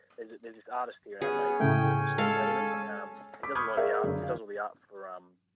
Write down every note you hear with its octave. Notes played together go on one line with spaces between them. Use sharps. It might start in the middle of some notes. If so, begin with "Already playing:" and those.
B3 C#4 G#4 C#5 G#5
A2 C#3 A3 G5
G#3 A4 F5
D6 B6
B5 C#6 D#6 F6 G6 G#6
G#4 A#4 D5 E5 F5
F#2 D3
E3 F5